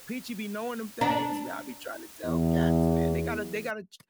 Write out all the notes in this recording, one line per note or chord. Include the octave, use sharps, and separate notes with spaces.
D4 A#5
E2